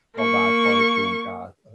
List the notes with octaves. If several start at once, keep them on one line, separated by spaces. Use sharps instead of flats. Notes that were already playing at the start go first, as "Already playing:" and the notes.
A#3 C#6